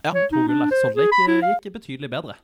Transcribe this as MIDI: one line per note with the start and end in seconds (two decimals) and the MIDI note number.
0.14 0.25 73
0.32 0.46 63
0.48 0.69 62
0.71 0.89 72
0.96 1.11 68
1.12 1.23 83
1.27 1.38 64
1.43 1.55 77